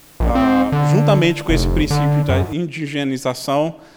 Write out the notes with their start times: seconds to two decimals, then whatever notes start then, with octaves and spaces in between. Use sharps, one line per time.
0.20 A#1
0.35 C4
0.72 D3
1.49 F1
1.90 D3
2.29 F#2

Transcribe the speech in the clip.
ah, juntamente com esse princípio da indigenização,